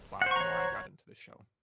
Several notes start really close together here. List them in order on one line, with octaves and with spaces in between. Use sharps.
F#5 C5 C#6 A#5 C#5